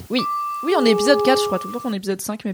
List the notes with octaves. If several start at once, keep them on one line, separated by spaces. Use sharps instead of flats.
D6
G#4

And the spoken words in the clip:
Oui, oui, on est épisode 4, je crois tout le temps qu'on est épisode 5, mais